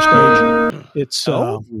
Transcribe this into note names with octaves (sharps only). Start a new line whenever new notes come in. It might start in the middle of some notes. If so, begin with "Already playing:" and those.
Already playing: D#4
A#3